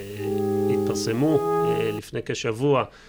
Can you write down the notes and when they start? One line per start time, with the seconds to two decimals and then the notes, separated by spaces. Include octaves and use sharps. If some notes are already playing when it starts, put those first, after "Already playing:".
0.15 G#2 G4 G#4
1.27 E3 G#4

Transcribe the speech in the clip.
והתפרסמו לפני כשבוע